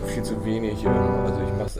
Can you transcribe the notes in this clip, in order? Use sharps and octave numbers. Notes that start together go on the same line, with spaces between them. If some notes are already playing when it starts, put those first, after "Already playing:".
Already playing: A2 E3 G3 D4
B2 G3 B3